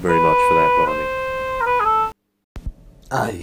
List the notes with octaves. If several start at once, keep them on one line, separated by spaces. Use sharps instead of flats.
B4
C5
A#4
B4
G#4
A4